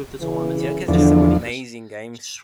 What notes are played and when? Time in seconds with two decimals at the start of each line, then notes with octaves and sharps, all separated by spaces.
0.21 C#3 E3
0.88 E2 D3 F3 D4